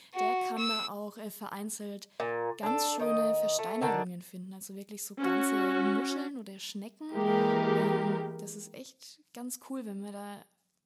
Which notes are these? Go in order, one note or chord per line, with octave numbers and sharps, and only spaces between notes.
F#4
E6
A#2
D4 A4
D#3 D#5
A3
D3 D#3 D4
C#4 F#4
E3 G#3 A#3 G4 A#4